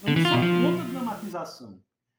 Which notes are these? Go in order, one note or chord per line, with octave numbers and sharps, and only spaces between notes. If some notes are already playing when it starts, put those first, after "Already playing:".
D3
E3
F4
B2
F3